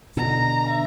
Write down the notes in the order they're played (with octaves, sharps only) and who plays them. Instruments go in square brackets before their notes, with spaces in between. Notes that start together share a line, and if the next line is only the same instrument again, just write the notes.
[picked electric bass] B2 D3 [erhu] A#5